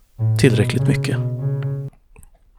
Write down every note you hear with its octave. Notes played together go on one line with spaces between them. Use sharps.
A2
B2
C#3
B2
C#3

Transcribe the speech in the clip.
tillräckligt mycket.